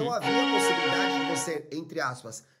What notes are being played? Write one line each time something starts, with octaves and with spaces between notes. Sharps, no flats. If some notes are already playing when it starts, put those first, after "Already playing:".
C#4 A#4 F#5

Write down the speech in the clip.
não havia possibilidade de você, entre aspas,